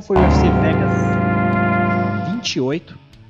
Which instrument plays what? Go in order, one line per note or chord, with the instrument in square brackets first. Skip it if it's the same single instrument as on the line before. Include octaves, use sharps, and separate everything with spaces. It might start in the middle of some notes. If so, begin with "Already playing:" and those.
[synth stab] D2 [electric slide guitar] G#2 G#3 G4 [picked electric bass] C3 F#3 [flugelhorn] F4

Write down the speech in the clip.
foi o UFC Vegas 28.